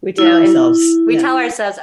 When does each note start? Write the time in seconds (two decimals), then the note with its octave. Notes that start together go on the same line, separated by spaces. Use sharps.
0.18 E4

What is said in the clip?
we tell know, ourselves, we yeah. tell ourselves,